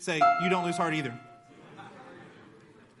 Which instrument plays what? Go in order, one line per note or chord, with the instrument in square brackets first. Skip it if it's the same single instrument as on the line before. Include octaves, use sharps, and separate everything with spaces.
[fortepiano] F5 E6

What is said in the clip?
Say, you don't lose heart either.